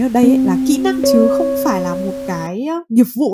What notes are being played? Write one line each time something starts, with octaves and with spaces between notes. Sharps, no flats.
C4
C#5